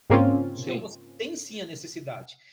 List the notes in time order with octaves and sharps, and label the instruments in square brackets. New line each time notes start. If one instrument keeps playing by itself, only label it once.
[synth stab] G#2 C#3 A#3 C4 C#4 F4